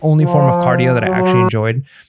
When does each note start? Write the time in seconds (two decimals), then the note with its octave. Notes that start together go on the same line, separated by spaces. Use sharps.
0.21 F3
1.03 F#3